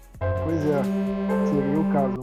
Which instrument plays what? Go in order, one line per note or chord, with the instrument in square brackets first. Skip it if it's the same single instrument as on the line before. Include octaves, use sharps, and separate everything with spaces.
[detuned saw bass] F#2 [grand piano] C5 E5
[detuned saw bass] F#2
G2
F#3
G3
[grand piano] A4 C5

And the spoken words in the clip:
Pois é seria o caso,